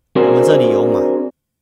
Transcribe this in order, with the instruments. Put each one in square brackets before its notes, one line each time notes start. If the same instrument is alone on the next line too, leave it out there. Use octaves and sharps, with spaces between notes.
[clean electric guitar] C4 D4 F#4 G#4 A#4 C5